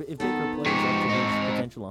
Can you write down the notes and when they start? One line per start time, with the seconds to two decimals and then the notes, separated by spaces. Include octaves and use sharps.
0.20 D#3 B3 A4
0.66 G#2 F3 G4 C#6
1.09 C4 D#4